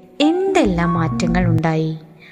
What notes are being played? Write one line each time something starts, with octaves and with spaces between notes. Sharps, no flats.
G5
D#4
A#1
C#6
B2
A#3
G1
A#2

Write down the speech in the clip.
എന്തെല്ലാം മാറ്റങ്ങൾ ഉണ്ടായി?